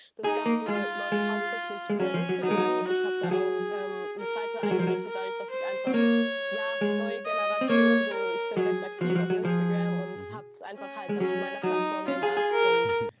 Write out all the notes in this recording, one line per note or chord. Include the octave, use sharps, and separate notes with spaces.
D#4 G#4
A#3
G#3 F4
G#3
G#3
F#3 C#4
F3
F#3
F#3 D#4
G#3
F#3
F#4
F3
F#3 G#4
A#4
G#3 A#4
F#3
F3
F#3
A#4
C5
C4
A#3 C#5
G#3
D#5
C4
A#3 C#5
A#4
F#3 G#4
F3 F#4
F#3
F3
F#3
F3 G#4
C#4
G#3
F#3 C#4
F#3 D#4
C#4 F4
G#4
G#4
A#4